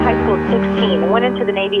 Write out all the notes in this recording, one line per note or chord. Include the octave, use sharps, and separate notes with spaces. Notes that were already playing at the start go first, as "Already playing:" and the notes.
Already playing: D#2 G#3 D#4 G4
D#2
G3
G3